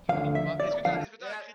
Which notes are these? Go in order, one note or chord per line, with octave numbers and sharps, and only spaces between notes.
D2 D3 F3 F5
E5
D5
D3 F3 F5